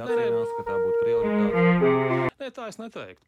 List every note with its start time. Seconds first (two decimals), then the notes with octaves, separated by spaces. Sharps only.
0.08 A#4
0.66 A#4
1.23 G#3
1.52 F3
1.81 C3 G#4
2.10 F4